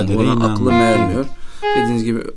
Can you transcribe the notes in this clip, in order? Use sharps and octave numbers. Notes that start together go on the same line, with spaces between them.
F4
G#4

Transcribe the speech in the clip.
Kadere Ona inanmam. aklım ermiyor. Evet. Dediğiniz gibi